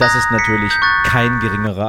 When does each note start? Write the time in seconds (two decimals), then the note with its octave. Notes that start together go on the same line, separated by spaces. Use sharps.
0.01 A#5 D#6 F#6 G#6 A#6
0.38 B6 C#7
0.71 G6
0.82 C#6 F#6 A6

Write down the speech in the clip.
das ist natürlich kein geringerer